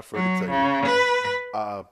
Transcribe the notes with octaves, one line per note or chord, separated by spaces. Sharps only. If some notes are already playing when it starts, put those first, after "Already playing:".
F#3
C#3
B4